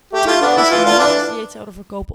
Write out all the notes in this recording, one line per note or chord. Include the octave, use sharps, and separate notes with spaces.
A3 G4
A3 F4
B3 D4
E4
E3 F4
D3 F4
E3 D4